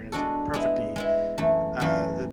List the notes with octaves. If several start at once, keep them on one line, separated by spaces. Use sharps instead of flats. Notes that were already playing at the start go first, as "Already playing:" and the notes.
Already playing: E2
G#3 D4 F#4 A4
G#3 B3 E4
G#3 B3 E4
F#2 E3 A3
F#2 E3 A3